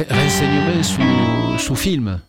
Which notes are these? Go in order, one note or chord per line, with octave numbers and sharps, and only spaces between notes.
F#2 G3 G4
C#4 D#4 E4 E5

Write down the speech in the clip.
renseignement sous, sous film.